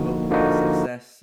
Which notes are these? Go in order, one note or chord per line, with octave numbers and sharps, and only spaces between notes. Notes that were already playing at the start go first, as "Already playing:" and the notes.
Already playing: D3 F3 A#3 D#4 F#4
D3 F3 A#3 D#4 F#4